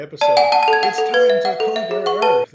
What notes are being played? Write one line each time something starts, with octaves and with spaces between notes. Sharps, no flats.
D5 A5
F#5 G#5
F#5 A5
A5
A4
G#6
F#5
A4
B4 G#6
E5
F#5
A4
E5
G#4
F#5 C#6
B4 A5